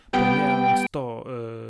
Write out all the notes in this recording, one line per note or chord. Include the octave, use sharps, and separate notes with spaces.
G3 B3 G5